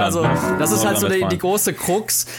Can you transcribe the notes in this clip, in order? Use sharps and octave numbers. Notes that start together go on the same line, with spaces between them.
E2
G2
F#2
D3
A2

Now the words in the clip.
Ja, also, ne? das ist halt so die, die große Krux.